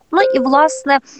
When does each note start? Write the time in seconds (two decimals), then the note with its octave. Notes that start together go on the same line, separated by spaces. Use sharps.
0.20 C5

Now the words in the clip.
Ну і власне